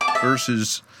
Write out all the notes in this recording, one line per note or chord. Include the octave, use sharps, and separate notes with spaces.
D6
A5
E5